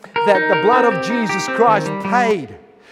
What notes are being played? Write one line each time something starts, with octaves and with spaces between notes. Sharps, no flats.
A#4
D#4
A#4
C4
G4
D#4
G4
C4
D#3
G3
G3